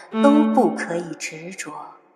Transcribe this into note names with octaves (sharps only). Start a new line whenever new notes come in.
A3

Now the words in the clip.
都不可以执着。